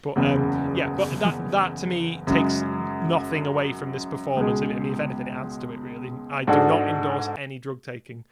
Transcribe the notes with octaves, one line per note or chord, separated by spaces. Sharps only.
F#1 E2 C#3
F#2 C#3 G#3
C#2 B2 G#3
G#2 G#3 D4 F#4 A4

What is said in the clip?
But um, yeah, but that that to me takes nothing away from this performance. I mean, if anything, it adds to it. Really, I do not endorse any drug taking.